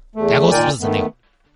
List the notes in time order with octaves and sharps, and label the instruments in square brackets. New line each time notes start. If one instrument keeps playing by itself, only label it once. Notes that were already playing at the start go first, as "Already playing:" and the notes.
[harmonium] E2 A3
A#2 D#3 A#4 D5 G5 G#5
D#3 A3 B3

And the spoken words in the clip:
大哥是不是真的有？